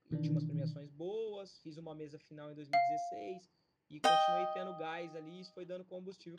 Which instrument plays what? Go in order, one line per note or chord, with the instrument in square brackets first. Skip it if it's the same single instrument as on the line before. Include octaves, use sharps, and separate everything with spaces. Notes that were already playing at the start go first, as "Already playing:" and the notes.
[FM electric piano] B2 D#3 E3 D4
[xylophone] F5
[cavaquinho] D#5 G5